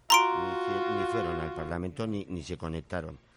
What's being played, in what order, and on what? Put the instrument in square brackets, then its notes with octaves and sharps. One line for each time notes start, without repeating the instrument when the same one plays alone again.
[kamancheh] F4 F#4 [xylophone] A#5 C6 D7